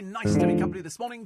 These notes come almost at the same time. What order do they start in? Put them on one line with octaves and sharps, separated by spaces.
G#2 E2 D3 F3